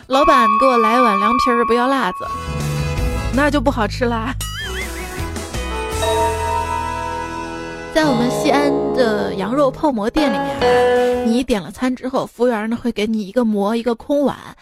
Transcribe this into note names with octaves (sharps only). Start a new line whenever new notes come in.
C#6 D6
D2
G#1
A4
E4 A4 E5 A#5
C#2 D#3 G#3
C#4
B3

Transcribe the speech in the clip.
老板，你给我来碗凉皮儿，不要辣子，那就不好吃啦。在我们西安的羊肉泡馍店里面啊，你点了餐之后，服务员呢会给你一个馍一个空碗，